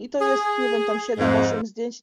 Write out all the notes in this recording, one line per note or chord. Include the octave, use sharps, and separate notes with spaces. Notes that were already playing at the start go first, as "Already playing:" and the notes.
G#4
F2 G#2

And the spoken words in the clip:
I to jest, nie wiem, tam 7-8 zdjęć.